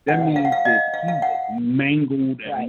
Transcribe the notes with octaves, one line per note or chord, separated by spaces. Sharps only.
F#5
F5
F#5
F5
D#5
F5
F5
F#5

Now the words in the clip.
That right. means that he was mangled and right.